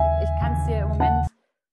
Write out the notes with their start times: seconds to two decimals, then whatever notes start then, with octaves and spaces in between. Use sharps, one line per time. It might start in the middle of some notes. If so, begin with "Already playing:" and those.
Already playing: D#2 C#3 F#3 E5 G#5
0.41 D#2 C#3 E3
1.00 F#5 A5